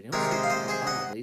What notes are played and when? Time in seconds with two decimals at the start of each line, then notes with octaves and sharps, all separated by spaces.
0.12 C3 D#3 G#3 A#4 C#5
0.25 C#5
0.31 C5 D#5
0.43 F5
0.50 C5 D#5
0.68 G#4 C5
0.87 D#5 F#5